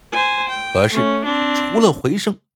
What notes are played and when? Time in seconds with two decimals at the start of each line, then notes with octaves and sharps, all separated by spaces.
0.12 C5 G#5
0.49 G5
0.93 A3 C#4
1.25 C4 D4